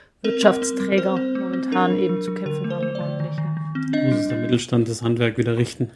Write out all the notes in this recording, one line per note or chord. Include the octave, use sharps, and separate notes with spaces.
C4 A#4
G3
C4
G3
C4 C5
C4
A3
C4
D4 A#4
F#3
F#3
F#3
D3 A#4
A3
C5
A3
D5
D3
D#3
D#3
D#3
C4
D4 D#5
G3
D4